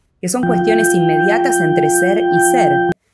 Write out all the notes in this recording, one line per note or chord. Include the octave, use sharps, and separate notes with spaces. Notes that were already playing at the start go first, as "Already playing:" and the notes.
F3 G5